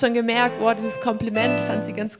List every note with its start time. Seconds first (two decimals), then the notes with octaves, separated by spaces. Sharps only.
0.31 E3 A3 C4
0.83 C5
1.35 A2 F3 B3 D4 E5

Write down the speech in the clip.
schon gemerkt, wow, dieses Kompliment fand sie ganz